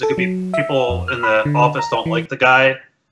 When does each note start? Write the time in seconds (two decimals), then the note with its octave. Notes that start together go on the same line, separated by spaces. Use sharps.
0.03 A4
0.18 F#3
0.54 E5
0.90 F2
1.08 F6
1.23 B5
1.45 D3
1.79 A#5
2.06 E3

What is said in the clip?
It could be people in the office don't like the guy.